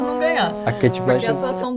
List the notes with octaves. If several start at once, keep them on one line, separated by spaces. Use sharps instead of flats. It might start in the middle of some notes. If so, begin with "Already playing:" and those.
Already playing: B3
G#3
F#3
F#3